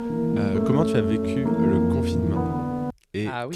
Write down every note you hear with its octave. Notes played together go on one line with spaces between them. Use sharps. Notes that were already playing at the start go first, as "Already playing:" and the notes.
Already playing: A#3
E3
G#2
F#2 A3
F#2
F#2
F#2
E3 A#3
F2
F2
E3
D3 B3
D3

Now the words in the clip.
Euh, comment tu as vécu le confinement et Ah oui.